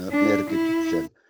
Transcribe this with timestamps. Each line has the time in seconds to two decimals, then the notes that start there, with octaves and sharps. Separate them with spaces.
0.12 D4
0.51 E4